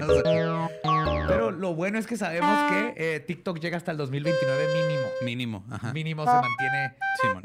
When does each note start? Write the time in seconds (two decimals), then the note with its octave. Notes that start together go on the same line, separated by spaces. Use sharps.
0.09 D#2 G#4 B4 D5
0.25 E3 D#5
0.84 D#3 F#5 C#6
1.05 D#2 D4 F#4 D5
1.28 C#5
2.41 D4
4.24 C5
6.26 B3
6.43 C#6
6.59 G5
7.02 G5
7.19 C5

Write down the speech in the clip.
O sea, Pero lo bueno es que sabemos que eh, TikTok llega hasta el 2029 mínimo. mínimo. Ajá. Mínimo se mantiene Simón.